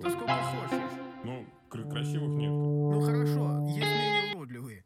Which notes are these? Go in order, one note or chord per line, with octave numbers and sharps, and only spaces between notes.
F4
C3 F5 G#5 B5 C6 E6
C4 F4
D3
G#4